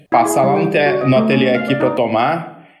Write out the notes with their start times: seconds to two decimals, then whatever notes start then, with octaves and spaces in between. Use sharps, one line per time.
0.12 E4
0.25 G#4
0.44 G3
0.56 G5
0.75 D5
0.86 F#4
1.01 D#5
1.16 A3
1.33 C#4
1.55 F5
1.68 D5
1.80 D#4